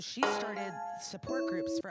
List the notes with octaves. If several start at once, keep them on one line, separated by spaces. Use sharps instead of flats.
G#3
F5 G#5 A5
E4 C#5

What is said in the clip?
she started support groups for